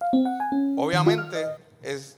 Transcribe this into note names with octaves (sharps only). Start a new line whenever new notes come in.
F5
C4
F#5
G#5
C#4
D#3
F4
F6
D#5